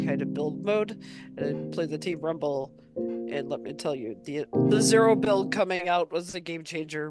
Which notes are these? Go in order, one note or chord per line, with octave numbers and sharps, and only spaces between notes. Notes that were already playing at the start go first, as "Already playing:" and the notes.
Already playing: C3 D#3 G3 C4
D#3 A#3 G4 C5
A#3 F4 C5
C3 D#3 A#3 D#4 G4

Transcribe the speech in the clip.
kind of build mode. And I play the Team Rumble and let me tell you, the the zero build coming out was a game changer